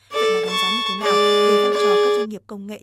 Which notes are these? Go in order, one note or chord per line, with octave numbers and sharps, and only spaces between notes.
A4 D5
A5 C#6
G#3 D5
G#4 D5